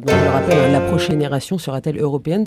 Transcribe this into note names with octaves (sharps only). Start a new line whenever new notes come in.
F#2 C3 D#3 A4
F3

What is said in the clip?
Donc je le rappelle, hein, la prochaine génération sera-t-elle européenne?